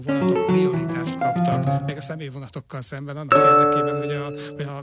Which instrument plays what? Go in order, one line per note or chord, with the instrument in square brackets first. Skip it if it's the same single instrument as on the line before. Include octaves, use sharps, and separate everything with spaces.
[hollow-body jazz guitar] C#4
F#3
A4
F#3
E3
E3
C4
F5
F3
C3
C#3
[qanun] D3 C#5 [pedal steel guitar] E6